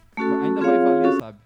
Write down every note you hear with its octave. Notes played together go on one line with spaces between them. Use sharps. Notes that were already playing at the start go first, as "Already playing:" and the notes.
A3 C#4 F#4 A4
C4 F4 G#4 C#5 F5
C#4 F#4 A4